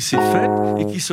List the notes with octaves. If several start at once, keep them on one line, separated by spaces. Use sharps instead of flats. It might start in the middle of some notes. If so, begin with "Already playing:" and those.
G#2 F#4 A#5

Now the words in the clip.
s'est faite et qui se